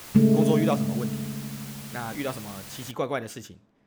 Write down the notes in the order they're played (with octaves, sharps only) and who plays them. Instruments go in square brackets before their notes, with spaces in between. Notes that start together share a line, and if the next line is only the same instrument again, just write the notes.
[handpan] C#3 G#3 A3